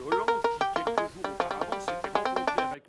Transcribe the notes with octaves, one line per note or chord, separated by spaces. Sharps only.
A#4
A#4
A#4
G4
F4
A#3
G#3
G3
F3
G3
F3
G3
F3
G3
G#3
C4
C4
D4
C4